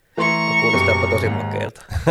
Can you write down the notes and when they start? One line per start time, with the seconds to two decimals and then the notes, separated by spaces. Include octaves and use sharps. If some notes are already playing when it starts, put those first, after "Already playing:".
0.17 E3 A3 A#5 C6 C#6
0.73 F#1 B2 G4
1.25 D#2 G#2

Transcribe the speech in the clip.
No, kuulostaapa tosi makeelta.